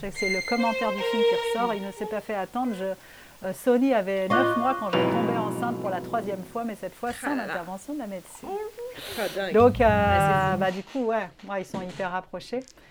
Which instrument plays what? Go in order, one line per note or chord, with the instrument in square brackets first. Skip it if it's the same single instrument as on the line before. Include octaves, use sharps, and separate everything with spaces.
[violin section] C7
C5
A#4
[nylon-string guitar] F4 D#5 F5 [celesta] C#6 D6 F#6
[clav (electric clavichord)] B1 F2 G#2 B2 E3 F5
[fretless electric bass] G2
A#1
F#2
F2
D#3
D3
G3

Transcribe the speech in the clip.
C'est le commentaire du film qui ressort. Il ne s'est pas fait attendre. Je, euh, Sony avait 9 mois quand je tombais enceinte pour la troisième fois, mais cette fois sans l'intervention de la médecine. Ah, Donc, euh, bah, du coup, ouais, moi, ils sont hyper rapprochés.